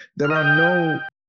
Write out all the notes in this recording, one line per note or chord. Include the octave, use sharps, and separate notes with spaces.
F6
D#5
G5